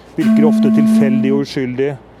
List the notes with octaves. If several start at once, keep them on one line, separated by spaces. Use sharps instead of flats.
A3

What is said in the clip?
virker ofte tilfeldig og uskyldig,